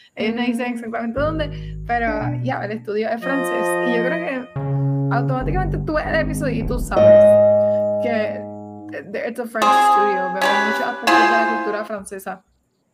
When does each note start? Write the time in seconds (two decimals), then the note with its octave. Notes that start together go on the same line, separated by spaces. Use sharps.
0.20 A#3
1.17 G#1
2.07 D4
2.21 B2
3.22 F3 D#5
4.56 C#3
5.41 G1
6.05 G#1
6.61 D1
6.96 G#2 D#5
9.62 C4 G#4
10.41 C#4 G4 B4
11.07 E4 F4 G#4 C5